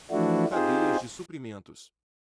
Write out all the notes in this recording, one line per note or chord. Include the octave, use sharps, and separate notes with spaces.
E3 F3 A3 D4 E4 F#4
C4 D#4 F4 G4 G#4 C5